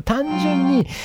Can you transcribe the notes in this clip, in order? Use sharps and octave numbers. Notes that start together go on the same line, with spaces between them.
F#3 G#3 F4 G5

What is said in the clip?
単純に、